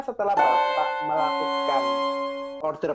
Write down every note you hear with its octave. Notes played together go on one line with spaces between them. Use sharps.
C5 F#5 A5
C#4 C6